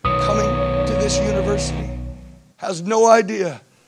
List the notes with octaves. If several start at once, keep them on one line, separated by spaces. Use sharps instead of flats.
B1 D#3 B3 C#5 D#6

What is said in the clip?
coming to this university has no idea,